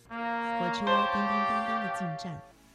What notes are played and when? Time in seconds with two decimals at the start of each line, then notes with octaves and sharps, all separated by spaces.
0.11 A#3 C#5 F5
0.87 G4 C5 A5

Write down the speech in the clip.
火车叮叮当当的进站，